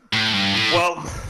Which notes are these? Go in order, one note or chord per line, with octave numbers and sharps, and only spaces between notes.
A2
G2
A2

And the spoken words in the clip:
Well,